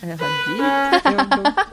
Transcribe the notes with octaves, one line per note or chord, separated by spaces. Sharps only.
B4
C#4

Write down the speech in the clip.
É Hadith? Hadith.